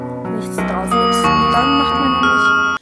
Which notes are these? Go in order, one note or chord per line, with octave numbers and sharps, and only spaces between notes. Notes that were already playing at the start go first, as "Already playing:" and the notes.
Already playing: F2 B2 C#4
F#3
B1
A#3 D#6
D#2 C#6
A#3 D#6
F2
G#3 F6
F6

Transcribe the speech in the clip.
nichts drauf ist. Und dann macht man nämlich